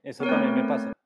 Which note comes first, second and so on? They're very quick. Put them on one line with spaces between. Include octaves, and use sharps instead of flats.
B3 A#4 C#5 C4 A3